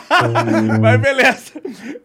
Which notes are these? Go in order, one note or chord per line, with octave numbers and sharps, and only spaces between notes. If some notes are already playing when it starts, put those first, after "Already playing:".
B2
A#2
A2
A2